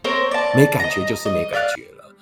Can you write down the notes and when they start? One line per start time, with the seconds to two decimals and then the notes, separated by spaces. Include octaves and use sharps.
0.04 C4 A#4 C5 C#5
0.31 D5 A5
0.80 D#5 A#5
1.26 D#5
1.53 D5 E5 F5 F#6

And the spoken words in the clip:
没感觉就是没感觉了，